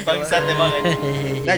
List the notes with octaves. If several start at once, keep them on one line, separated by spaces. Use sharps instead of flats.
G2 D#4 F4 G#4 B4 D#5 G#6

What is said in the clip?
Bangsat emang anjing Nah